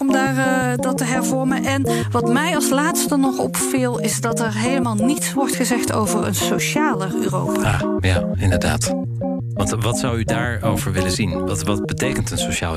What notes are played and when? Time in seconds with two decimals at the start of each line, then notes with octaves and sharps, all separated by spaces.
0.09 G#3 C#4 F4
0.27 C#3
0.44 F#3 C#4
0.62 C#3
0.79 F#3 C#4
0.96 D#3
1.15 F#3 A#3 D#4
1.32 D#3
1.49 F#3 A#3 D#4
1.68 G#2
1.85 D#3 A#3 F4
2.01 G#2
2.20 D#3 A#3 F4
2.37 F3
2.54 A#3 C#4 F4
2.73 F3
2.90 A#3 C#4 F4
3.07 F3
3.25 C4 F#4
3.43 F3
3.61 C4 F#4
3.77 C3
3.94 D#3 G#3
4.13 C3
4.30 D#3 G#3
4.48 A#2
4.65 F3 A#3 F4
4.83 A#2
5.00 F3 A#3 F4
5.18 F3
5.35 C4 D#4 F#4
5.53 F3
5.70 C4 D#4 F#4
5.87 G#2
6.06 F3 A#3 F4
6.23 G#2
6.41 F3 A#3 F4
6.58 D#3
6.75 A#3 D#4 F#4
6.94 D#3
7.10 A#3 D#4 F#4
7.29 C#3
7.46 G#3 D#4 F#4
7.64 C#3
7.80 G#3 D#4 F#4
7.98 F#2
8.16 F3 G#3
8.34 F#2
8.52 F3 G#3
8.69 A#2
8.86 F#3 C4
9.04 A#2
9.21 F#3 C4
9.39 A#2
9.57 G#3 C4
9.74 A#2
9.92 G#3 C4
10.09 F#2
10.27 C#3 F#3 A#3 D#4
10.44 F#2
10.62 C#3 F#3 A#3 D#4
10.79 C#3
10.97 F#3 C#4 F#4
11.14 C#3
11.32 F#3 C#4 F#4
11.50 D#3
11.67 G#3 D#4 F#4
11.84 D#3
12.03 G#3 D#4 F#4
12.20 A#2
12.38 F3 A#3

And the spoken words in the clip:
om daar, uh, dat te hervormen. En wat mij als laatste nog opviel, is dat er helemaal niets wordt gezegd over een socialer Europa. Ah, ja, inderdaad. Want wat zou u daarover willen zien? Wat, wat betekent een sociaal